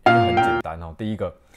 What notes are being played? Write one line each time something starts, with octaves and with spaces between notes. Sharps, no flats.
A#2 F5
G5